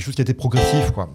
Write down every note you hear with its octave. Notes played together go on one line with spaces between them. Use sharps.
D3 A3 C4 E4 G4